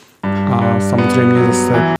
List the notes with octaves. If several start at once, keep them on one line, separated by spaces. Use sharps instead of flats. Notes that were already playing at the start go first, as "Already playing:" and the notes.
G2
G2
B3
F#3
E3